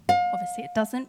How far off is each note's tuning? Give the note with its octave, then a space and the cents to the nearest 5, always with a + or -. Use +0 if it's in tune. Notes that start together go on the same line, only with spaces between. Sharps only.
F5 +35